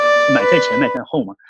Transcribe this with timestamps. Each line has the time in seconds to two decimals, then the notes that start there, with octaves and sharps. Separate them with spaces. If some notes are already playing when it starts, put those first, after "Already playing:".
Already playing: D5
0.41 B4